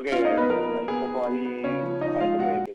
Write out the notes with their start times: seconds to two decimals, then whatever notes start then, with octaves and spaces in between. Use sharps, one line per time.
0.12 C#4 F4 F5
0.25 D#4 D#5
0.31 A#3
0.37 B3 B4
0.50 F3 A#4
0.70 A#3
0.88 B3 G#4
1.06 B3
1.26 B3
1.45 B3
1.64 C#3 C#4 C#5
1.83 F3
2.01 F3 D#4 D#5
2.20 G#3 F4 F5
2.39 A#2 F#4 F#5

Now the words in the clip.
que mm, hay un poco ahí. Parece que, que